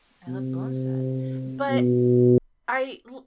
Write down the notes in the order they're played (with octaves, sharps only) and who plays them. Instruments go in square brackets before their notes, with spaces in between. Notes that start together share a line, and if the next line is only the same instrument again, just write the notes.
[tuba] C3
B2